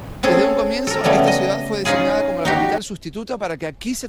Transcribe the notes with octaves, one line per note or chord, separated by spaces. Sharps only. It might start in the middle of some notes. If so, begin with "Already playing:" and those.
C4 C#4 G#4 A4
A4 A#4
C#3 G3 A3 B3 C#4
D#5
C#4 D#4 F4 G#4
D#4 F#4 G4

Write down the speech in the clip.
Desde un comienzo, esta ciudad fue designada como la capital sustituta para que aquí se